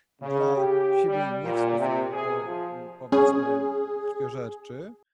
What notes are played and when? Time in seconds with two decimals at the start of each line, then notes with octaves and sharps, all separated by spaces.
0.20 C#3
0.56 G4
1.07 G3
1.43 A#2
1.78 C3
2.11 G#4
2.45 F3
3.12 C#4 G#4